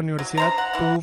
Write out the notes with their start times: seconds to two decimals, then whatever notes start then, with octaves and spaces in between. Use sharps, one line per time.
0.19 F#3
0.37 D4 C5 A#5
0.58 F#5
0.73 E3 F#5